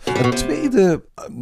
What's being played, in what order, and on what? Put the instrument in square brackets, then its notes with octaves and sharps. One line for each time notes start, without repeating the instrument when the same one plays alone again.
[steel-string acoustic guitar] F#2
G3
B2
C3